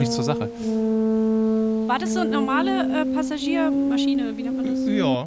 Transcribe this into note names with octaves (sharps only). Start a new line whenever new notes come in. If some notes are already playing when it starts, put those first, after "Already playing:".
Already playing: A#3
A3
A3
C4
C#4
C4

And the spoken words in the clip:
nichts zur Sache. War das so eine normale äh, Passagiermaschine? Wie nennt man das? Ja.